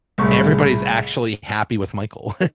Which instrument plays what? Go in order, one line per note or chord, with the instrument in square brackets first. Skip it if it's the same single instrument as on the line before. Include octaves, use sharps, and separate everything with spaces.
[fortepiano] C2 A2 G#3 C#6